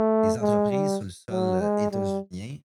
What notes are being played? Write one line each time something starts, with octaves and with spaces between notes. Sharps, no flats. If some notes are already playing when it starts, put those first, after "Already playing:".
Already playing: A3
G#3
G3
F#3
G#3
G3